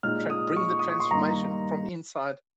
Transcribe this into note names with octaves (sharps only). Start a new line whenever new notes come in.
A#2 G#3 D#4 F6
D#6
C#6
D#6
C#6
C6
G2 D#3 A#3 D#4 A#5